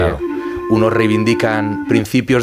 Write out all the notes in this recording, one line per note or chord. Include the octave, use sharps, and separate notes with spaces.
F4
D4
F4
D4
C#4